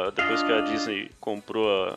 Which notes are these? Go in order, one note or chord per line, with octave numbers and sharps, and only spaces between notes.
D4 F4 D#5 F5